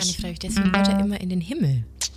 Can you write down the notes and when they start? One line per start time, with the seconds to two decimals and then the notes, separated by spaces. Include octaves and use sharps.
0.19 A3
0.48 A3
0.56 G3
0.65 F#3
0.74 G3